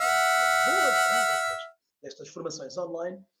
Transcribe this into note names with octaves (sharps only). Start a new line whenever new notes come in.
E5 F#5 F6